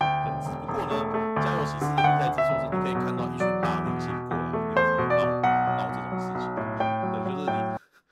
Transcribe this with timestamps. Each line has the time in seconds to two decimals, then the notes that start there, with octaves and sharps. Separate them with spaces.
0.01 D2 G5
0.23 E1
0.46 E1
0.68 E1
0.91 A3
1.14 A3
1.36 D2
1.59 D2
1.81 D3
1.98 G5
2.04 D2 F#5
2.27 D2
2.38 E5
2.49 E1
2.72 F#3
2.95 B2
3.17 E2
3.40 F#3 D5
3.63 E2
3.85 B2
4.08 B2
4.31 E2
4.53 A3
4.76 E2 C5
4.98 B2
5.10 D5
5.22 B2
5.43 B1 F#5
5.67 B1
5.89 B1
6.12 F#3
6.35 B1
6.57 A2
6.80 A2 G5
7.03 F#3
7.26 F#3
7.47 A2 G5